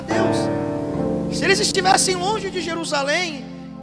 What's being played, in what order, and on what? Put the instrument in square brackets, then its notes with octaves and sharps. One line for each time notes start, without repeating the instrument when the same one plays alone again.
[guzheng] F#2 D3 D4 [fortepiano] A2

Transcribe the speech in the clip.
Deus. Se eles estivessem longe de Jerusalém,